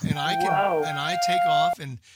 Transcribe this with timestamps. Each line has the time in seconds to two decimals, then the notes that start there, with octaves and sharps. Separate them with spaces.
0.15 G5
0.81 F5